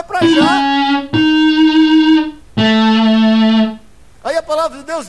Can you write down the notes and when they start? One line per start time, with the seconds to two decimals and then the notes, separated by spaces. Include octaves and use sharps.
0.22 E4
0.32 D#4
0.41 C#4
1.14 D#4
2.58 A3